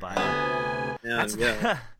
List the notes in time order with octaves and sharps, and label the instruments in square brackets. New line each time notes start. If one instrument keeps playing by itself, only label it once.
[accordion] D2 C3 G#5 [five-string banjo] B3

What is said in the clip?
But man, that's yeah.